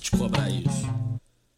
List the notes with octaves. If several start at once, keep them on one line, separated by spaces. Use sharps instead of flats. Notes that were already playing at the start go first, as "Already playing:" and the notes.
E1 F#3 A3
B2 G3 A3 C#4
C3 F3 G#3 A#3
A2 C3